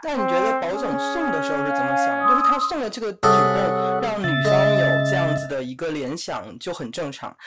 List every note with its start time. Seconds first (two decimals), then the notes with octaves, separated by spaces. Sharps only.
0.17 C4
0.71 C#4 G#4
1.69 F5 G#5
2.22 C6 D#6 E6
3.23 C2 G#4 A4 C#5 F#5
4.24 C#3 E5 A6
4.45 G#3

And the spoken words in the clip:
那你觉得保总送的时候是怎么想的？就是他送的这个举动，让女方有这样子的一个联想就很正常。